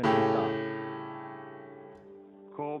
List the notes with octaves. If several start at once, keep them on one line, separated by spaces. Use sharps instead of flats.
A2 C#3 G4